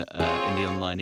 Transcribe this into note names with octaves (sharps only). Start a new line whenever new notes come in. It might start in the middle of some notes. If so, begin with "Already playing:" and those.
C4 F4 G#4 C#5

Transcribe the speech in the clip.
uh, in the online